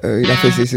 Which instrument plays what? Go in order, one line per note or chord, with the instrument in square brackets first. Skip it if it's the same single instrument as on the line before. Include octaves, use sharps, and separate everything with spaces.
[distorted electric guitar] F#3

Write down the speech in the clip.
euh, il a fait ses